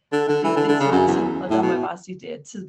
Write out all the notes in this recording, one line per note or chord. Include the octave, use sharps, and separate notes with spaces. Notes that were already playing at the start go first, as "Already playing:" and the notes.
D3
D3
E3
D3
D3
C#3
F#2
E2
A2
B2